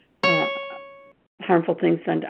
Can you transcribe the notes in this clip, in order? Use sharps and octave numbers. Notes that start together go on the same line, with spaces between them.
C#5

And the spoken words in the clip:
uh, harmful things done.